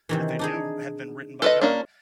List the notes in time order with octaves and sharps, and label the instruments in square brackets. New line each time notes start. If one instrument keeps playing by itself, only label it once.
[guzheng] C3 D#3 E3
D4 D#4 G#4
[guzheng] F4 [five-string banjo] A4 B4 D#5
[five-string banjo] A#3 C#4 D4